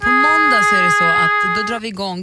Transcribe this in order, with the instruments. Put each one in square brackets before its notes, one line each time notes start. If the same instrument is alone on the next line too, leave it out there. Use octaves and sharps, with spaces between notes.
[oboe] G#4